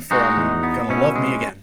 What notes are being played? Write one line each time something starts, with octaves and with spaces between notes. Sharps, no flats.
G#3 D#4 F#4
E2
B3
B2 C#4 E4
G#3